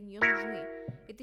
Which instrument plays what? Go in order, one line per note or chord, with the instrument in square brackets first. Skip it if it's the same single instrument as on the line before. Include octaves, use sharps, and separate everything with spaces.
[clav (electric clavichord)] E4 F#4 A#4